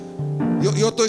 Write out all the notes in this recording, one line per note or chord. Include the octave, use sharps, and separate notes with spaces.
D3
F3 A#3 D4
D3